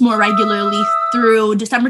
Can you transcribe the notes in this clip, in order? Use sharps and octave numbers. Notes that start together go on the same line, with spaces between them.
E5 D#6 E6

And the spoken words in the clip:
more regularly through December